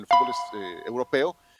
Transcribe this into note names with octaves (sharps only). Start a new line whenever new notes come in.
F5 B5